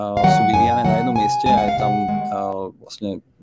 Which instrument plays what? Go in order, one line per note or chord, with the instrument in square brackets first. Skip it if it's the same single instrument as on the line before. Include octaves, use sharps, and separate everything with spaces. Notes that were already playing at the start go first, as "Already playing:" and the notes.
[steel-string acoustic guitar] F5
D#3 F#3 F#5
F#2 G#5
D#3 F#3 F#5
C3 G#5
D#3 G#3 G#5
F#5
F5
C3 F#5
D#3 G#3